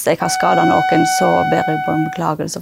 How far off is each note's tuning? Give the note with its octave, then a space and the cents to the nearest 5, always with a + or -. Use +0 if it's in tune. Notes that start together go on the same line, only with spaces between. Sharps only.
F#5 +20